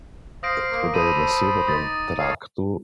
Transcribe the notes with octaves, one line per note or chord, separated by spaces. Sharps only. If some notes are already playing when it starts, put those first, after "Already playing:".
C5 F5 D#6 A#6 D7
A#3
A4 C5 B5 D6 D#6 D#7
D#4 D#6 A6
A4 C#5 F5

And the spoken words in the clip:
Tako da je na severnem traktu